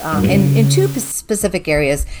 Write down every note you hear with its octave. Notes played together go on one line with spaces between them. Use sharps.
G2
F#2
G2
C#3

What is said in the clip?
uh, in in two specific areas.